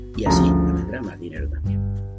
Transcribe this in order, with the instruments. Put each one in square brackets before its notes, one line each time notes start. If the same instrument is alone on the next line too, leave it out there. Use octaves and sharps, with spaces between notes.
[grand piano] D2 C#3 F3 A#5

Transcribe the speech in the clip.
Y así nos vendrá más dinero también.